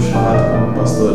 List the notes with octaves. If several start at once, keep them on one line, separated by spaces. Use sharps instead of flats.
G2 D3 F3 G5
D#5
D5
D#3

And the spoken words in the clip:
chamado como pastor.